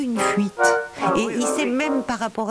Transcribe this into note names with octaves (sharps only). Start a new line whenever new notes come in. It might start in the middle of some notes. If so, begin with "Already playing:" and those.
G3 C4 D#4 G#4
F4 A#4 D5 F#5
G3 A#3 C#4
C4 D#4 F#4 A4 D5
C4 D#4 F#4 A#4 D5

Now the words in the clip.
une fuite. Ah et il sait même par rapport